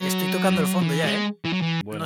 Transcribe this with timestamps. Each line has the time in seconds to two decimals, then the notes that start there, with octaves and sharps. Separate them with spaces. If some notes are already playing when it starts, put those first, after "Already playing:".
Already playing: F#3
0.82 E3
1.03 G#3
1.45 E3
1.53 F#3
1.61 E3